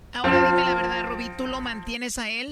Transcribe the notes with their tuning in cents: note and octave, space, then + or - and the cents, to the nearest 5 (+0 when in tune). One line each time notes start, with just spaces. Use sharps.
F3 +35 C4 +10 F4 +0